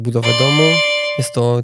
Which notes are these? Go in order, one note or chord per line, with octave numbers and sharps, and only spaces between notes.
D5 C6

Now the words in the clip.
budowę domu. Jest to